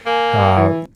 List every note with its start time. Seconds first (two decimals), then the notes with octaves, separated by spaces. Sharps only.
0.06 A#3 G#5
0.57 E3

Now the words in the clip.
Ää,